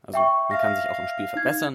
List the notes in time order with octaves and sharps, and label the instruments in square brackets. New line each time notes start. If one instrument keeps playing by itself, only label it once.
[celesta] E5 G5 C#6
[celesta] E5 A#6 [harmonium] F5
[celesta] D#4 G#6